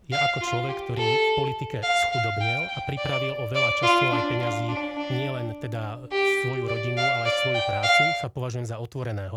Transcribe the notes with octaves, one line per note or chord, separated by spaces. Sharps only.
F5
F4
G4
A4
F5
F5
G5
G5
D5
D5
F4
D4
F4
D4
D4
G4
D5
F5
D5
G5
F5